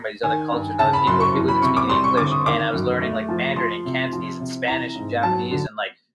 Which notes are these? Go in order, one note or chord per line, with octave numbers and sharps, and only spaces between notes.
D#3 G#5
G2
C#3 A5
B5
F#2 C6
C#6
E3
B5
C3 C#6
D6
G3 C6
C#6
D3 D6
D#6
D#3 D6
F#2
A3
F3
F3 C6
C3
F3
C3
E3 A#5
G#2
F#3 A5
D3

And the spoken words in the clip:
about these other cultures and other people, people who didn't speak any English. And I was learning like Mandarin and Cantonese and Spanish and Japanese and like